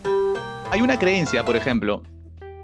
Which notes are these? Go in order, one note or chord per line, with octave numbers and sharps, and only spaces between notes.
G3 G5
A#3 G5
A2
A2
A3 F5
E5
A2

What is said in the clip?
Hay una creencia, por ejemplo,